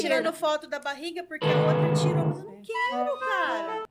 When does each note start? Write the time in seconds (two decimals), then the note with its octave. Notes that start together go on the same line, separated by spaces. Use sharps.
1.42 C2 G#2 D3 D#3 A4 B4
2.75 B5
2.91 B3
3.06 D#6
3.21 C5
3.47 E4
3.67 A4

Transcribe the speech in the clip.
tirando foto da barriga porque a outra tirou, mas eu É. não quero, cara.